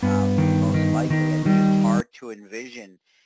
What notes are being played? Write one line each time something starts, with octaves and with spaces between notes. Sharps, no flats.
G2 B3
D#3
D#3
D#3
D#3 G3